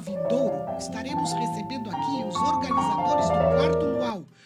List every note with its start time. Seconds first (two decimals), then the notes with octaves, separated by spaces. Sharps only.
0.07 C#5
0.16 D5
0.25 E3 C#5 E5
0.38 E5
0.46 G3 D5 F5
0.67 F2 E5 G5
0.89 F2
1.09 E3 A5
1.17 G5
1.24 F5 A5
1.31 G3
1.51 A2
1.72 A2
1.93 D3 G5 A#5
2.14 F3
2.35 F2 A5 C#6
2.56 F2
2.71 C#6
2.77 D3 G5 A#5
2.98 F3 F5 A5
3.09 D5
3.19 E2 E5
3.29 D5 F5
3.40 E2 C#5 E5
3.50 A#4 D5
3.61 F3
3.82 A2
3.95 D5